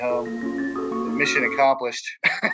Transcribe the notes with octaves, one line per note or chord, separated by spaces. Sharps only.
F4 A4
A#3 A#6
C#4 F4 A#6
C#4 A6
F#4 A4 D#6
A#3 C#6
D#4 F#4
C#4 F6
D#6
A4 C#6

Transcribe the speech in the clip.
home. Mission accomplished.